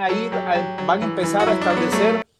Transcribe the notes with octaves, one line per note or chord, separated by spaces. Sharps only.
F#3 A4
F#3 G4
F#3 G4
F#3
E3
E3
F#4
F#3 E4
D4
F#3
B3
F#3 A3